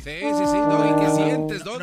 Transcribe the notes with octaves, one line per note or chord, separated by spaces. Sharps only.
D4
D#3